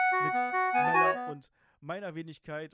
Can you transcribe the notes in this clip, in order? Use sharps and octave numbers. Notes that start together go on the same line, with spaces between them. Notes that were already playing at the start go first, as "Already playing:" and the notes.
Already playing: F#5
F#4
B3
F#4
B3 G#5
A5
F#4 G#5
C#5
B3